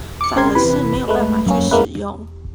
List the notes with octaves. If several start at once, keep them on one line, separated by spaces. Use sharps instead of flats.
D6 C#7
C#3 C4 A#4 C6 G#6
C3 E3 B4 B5
G#3 A3 B4
F#2 A#3 C#4
G#3 A#3 B3 E4 B4